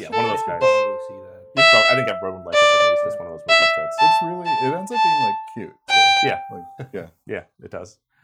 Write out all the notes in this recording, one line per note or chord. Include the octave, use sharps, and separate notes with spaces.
A4
C5
E5
D5
E5
A5
A5
A5
G5